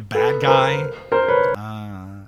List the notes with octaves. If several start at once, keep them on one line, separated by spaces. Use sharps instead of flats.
A4 B4
B4
A#4 C5
A#4 C5
B4 C#5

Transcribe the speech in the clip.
bad guy. Uh,